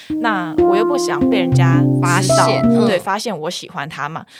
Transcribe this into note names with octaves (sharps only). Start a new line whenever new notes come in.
D#4
F4
C4
C3
D4
E5
A#3